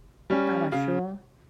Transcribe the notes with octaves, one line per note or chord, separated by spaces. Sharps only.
G3 C#4
C#3 F5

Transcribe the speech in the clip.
爸爸说